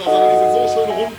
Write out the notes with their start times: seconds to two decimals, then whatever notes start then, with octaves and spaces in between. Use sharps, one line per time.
0.06 D#4 F#4 A4 D#5 F#5
0.90 E5 G#5